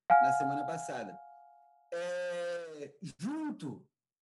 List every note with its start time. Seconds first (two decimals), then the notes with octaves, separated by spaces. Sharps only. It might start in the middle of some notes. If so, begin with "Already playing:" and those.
0.10 F5 F#5 G#5 F6